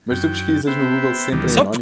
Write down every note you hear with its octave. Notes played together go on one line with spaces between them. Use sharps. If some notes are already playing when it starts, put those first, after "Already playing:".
F#2 G5
B3 C5 E5 G5
D2 D#3 E3 G3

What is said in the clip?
Mas tu pesquisas no Google sempre em Só anónimo?